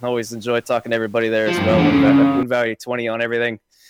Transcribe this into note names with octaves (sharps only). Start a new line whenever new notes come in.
F3
G2
E2
D3
C#3